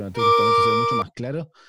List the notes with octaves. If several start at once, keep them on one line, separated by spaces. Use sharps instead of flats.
A#4 D6